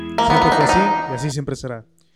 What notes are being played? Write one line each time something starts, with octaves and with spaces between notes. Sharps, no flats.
A#3
B3
A#3
B3
D#4
D4
D#4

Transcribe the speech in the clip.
Siempre fue así y así siempre será.